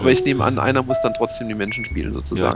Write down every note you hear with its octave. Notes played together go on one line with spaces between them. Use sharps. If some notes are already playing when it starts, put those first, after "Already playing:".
F#4
G#2
E5
C#7
C#2